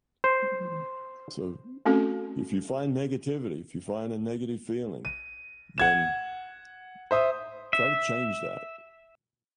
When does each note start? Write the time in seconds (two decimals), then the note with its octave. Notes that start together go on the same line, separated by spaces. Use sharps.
0.24 C5
1.85 A3 C4 C#4 F#4 A4
5.05 D#7
5.78 F#5 G#6 E7
7.11 C5 E5 D#6
7.73 E5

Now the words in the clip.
Mm-hmm. So if you find negativity, if you find a negative feeling, then try to change that.